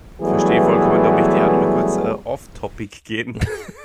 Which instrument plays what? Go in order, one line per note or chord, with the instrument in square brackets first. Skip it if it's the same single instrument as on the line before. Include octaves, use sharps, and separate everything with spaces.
[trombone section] E3 F#3 G3 A3 B3 G#4